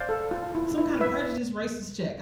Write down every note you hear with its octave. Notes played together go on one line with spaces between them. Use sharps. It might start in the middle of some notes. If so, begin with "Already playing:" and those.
Already playing: C5 D5 F5
A4
F4
E4
E4
B4 E5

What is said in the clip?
some kind of prejudice racist check.